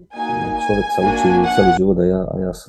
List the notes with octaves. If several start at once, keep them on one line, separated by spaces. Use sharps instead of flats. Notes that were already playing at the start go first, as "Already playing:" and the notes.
A#3 D#4 F#4 G#5
G#5
A#3 D4 F#4
F#5